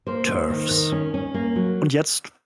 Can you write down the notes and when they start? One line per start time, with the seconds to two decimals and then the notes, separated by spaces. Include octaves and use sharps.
0.07 A#3 C5
0.28 A#3
0.50 D#3
0.71 D#3
0.92 C#4
1.14 C#4
1.34 A#3
1.56 F#3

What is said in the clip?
Turfs. Und jetzt